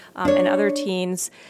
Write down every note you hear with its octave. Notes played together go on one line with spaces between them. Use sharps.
D4 C#5